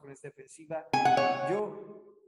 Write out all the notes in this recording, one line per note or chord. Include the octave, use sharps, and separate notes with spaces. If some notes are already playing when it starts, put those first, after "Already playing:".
G#5
F#5
C#5